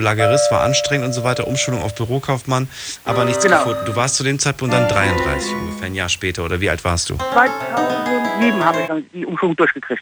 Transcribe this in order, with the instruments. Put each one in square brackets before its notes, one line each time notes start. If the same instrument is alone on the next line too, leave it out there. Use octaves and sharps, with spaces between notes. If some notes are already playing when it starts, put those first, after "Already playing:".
[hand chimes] D5 F5 E6
[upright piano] C3 [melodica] A#4 C5 E5 [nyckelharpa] D5 [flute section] D#6
[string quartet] F#3 D4 D5 F5 A5 F6
C4 F4 F#4 B4
G#3 C#6
[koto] C4
C#4
A4
C3
D#4
B3
G#4
E4
C#5
E3
C5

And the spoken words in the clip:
Lagerist war anstrengend und so weiter, Umschulung auf Bürokaufmann, aber nichts Genau. gefunden. Du warst zu dem Zeitpunkt dann 33 ungefähr, ein Jahr später, oder wie alt warst du? 2007 habe ich dann die Umschulung durchgekriegt.